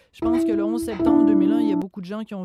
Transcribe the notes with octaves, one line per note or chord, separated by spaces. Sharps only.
E4
E4
D4